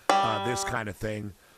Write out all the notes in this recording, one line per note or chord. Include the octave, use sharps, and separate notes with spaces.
G3